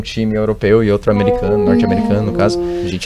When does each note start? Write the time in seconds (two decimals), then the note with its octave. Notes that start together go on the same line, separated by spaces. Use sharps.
1.11 B3
1.43 G#4
1.77 A#3
2.24 F3